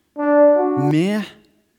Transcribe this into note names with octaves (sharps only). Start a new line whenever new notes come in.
D4
F#4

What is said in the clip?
med